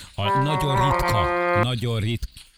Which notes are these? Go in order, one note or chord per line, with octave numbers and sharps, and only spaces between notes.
G3
F#3
F#3
G3
F#3
F3
F3
F3